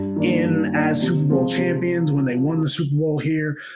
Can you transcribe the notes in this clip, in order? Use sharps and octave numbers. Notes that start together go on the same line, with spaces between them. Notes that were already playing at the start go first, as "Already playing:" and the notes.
Already playing: G2
D#3 A#3 D4
G2
D#3 A#3 D4
C3
F3 G#3 C4 F4
C3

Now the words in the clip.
in as Super Bowl champions when they won the Super Bowl here.